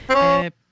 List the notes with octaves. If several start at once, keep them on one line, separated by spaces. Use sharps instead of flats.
C4
C#4